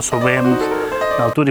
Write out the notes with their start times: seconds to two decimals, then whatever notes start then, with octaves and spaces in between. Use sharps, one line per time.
0.12 D#5
0.21 D5
0.37 C5
0.45 F#4
0.51 D#4
0.61 A4
0.71 A#4
0.82 A4
0.92 C5
1.01 D#5
1.11 D5